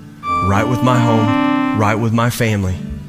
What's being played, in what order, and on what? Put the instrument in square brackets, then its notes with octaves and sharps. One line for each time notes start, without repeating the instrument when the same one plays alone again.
[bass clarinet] F2 [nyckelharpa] D6
[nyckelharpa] D4
[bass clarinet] A#3
C4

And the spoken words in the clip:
right with my home, right with my family.